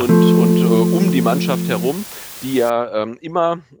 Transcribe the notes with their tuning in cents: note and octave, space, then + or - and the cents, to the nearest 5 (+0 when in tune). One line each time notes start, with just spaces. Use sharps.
F3 +0 A3 +0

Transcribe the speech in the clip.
und, und äh, um die Mannschaft herum, die ja ähm, immer,